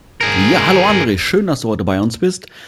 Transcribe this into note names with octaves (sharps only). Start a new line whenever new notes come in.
G#4 A#4